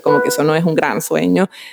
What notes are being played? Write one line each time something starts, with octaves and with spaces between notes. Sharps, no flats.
B4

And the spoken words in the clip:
como que eso no es un gran sueño.